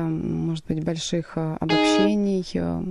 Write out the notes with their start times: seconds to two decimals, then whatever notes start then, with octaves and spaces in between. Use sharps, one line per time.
1.70 D#4 G#4